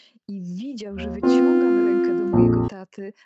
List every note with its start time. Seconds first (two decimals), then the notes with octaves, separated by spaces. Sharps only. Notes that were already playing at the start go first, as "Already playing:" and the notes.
0.93 D#2
1.23 B3 C4 F4
2.33 A#1 F2